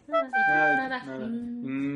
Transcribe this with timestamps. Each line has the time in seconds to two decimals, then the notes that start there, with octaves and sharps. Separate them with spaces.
0.13 E5
0.34 G5